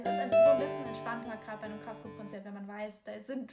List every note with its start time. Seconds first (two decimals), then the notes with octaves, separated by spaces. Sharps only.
0.05 G3 F5
0.32 E5
0.45 D3
0.59 G4
0.85 D3
1.25 D3
1.65 D3
2.05 D3